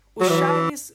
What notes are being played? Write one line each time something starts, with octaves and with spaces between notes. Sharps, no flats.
F#3
E3